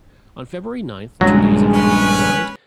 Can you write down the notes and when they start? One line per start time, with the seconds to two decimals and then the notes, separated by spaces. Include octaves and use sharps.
1.21 A#1 G2 C#3 F#3 G#3
1.73 C#4 B4